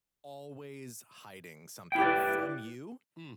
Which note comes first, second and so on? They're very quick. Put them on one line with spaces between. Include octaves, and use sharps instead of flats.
G5 E4 G4 D5 B4